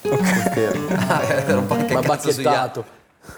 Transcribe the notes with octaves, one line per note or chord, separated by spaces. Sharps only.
G#4
F#3
F5
C#5
D3
F#3
C3
C#5
C#3
G2
A#3
E2